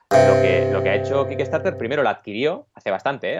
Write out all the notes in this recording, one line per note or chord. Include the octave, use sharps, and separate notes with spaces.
G2 C3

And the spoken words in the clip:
lo que, lo que ha hecho Kickstarter, primero la adquirió, hace bastante, ¿eh?